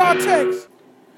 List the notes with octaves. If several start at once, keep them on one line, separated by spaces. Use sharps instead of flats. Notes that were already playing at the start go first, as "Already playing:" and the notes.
F#4 A#4 D5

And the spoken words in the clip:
our text,